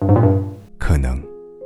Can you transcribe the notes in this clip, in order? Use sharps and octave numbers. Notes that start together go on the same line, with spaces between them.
G2
G#2
A#2
G2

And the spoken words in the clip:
可能，